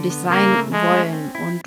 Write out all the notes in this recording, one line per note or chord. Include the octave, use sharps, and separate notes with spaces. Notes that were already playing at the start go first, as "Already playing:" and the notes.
Already playing: D3
B3
C#3 A#3
A3
G#3 A3
C#4
C4
E4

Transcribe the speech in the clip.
dich sein wollen. Und